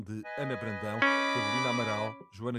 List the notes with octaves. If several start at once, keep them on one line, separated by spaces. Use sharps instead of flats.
B4 D#5 G#5
C#4 B5 D6